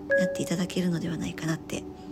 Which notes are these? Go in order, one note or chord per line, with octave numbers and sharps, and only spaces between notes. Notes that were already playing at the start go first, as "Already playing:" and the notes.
C#5 G#6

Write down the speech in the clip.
なっていただけるのではないかなって